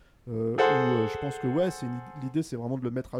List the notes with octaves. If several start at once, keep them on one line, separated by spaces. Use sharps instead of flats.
G#4 A4 C5 F#5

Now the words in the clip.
euh, où euh, je pense que ouais, c'est l'idée, c'est vraiment de le mettre à